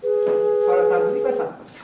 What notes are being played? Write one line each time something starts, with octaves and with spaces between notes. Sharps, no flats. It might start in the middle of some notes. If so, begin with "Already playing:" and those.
G#4 B4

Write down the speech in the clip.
پاراسمپاتیک و سمپاتیک.